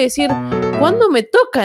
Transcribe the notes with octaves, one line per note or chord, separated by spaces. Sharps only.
F#5
B2 A5
F#3 A4
A4
A2 E5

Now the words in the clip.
y decir, ¿cuándo me toca?